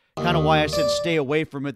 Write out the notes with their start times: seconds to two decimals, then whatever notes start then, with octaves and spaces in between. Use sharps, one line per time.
0.17 D#2
0.73 D5